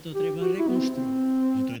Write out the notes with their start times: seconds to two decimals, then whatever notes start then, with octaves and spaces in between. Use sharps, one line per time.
0.15 G4
0.41 F#4
0.59 E4
0.68 B3
0.77 C4
0.94 C4